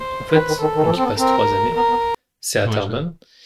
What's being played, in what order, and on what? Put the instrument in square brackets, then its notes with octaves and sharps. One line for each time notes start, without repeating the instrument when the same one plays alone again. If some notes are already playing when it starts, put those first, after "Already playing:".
Already playing: [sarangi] C5
[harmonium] D#3 [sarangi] B4
[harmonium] D#3
[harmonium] D#3 [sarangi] A4
[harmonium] D#3
E3
F3
C4
B3
[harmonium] C4 [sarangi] A#4
[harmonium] B3 [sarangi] A#4
[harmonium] B3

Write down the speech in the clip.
En fait, donc il passe trois années c'est à Tarban.